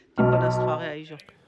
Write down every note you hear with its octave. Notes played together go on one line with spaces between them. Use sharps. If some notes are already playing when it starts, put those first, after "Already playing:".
B1 B2 F6